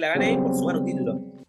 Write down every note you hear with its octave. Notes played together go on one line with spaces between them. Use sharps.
C#3 F#3 G3 B3 C4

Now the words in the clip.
la gané y por sumar un título.